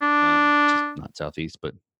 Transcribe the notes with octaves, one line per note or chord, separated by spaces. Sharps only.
D4